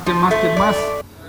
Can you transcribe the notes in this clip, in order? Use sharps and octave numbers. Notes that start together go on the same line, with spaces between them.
F3
A3
D5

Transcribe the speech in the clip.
¿Quién más? ¿Quién más?